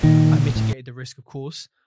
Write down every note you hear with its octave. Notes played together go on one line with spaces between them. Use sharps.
A#2 D#3
A2